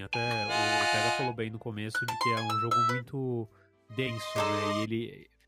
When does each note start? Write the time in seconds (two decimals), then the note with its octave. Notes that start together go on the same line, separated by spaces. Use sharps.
0.14 G#5
0.48 F4 D#5 F#5
1.95 F#6
2.08 A5
2.21 C6
2.37 G#5
2.50 E6
2.71 E5
2.89 B4
3.87 D#5 C6
4.36 G#3 D#4 A4 D6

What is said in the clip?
Até o PH falou bem no começo de que é um jogo muito denso, né? E ele,